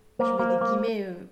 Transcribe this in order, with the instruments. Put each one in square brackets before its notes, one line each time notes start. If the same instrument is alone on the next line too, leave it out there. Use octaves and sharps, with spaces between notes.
[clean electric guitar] A#3 [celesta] C5
[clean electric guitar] A#3
[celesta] C5
[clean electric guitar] A#3